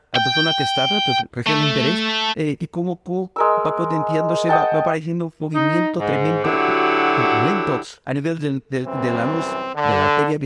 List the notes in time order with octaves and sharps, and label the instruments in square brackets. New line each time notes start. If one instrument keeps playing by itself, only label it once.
[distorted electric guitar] G5
A3
[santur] G#3 A#4 E6
D#5 F#5 G5 A5
[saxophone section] D#4
G#2
D3 F#3 E4 F#4 G4
[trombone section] C2 F#2 E3 C4
D3